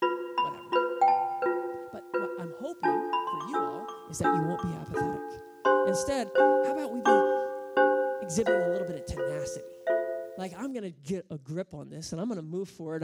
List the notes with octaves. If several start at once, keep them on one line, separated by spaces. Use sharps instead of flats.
F4 B4 B5
B5
F4 B4 B5
G5
A5
F4 B4
F4 B4
D4 F4 A4 A5
B5
C6
D6
D4 F4 A4 E6
D6
D4 F4 A4 E6
D6
D4 F4 A4
D4 G4 C5 C6
D4 G4 C5
D4 G4 C5 D6
D4 G4 C5
F4 A4 C5 F5
F4 A4 C5
F4 A4 C5 E5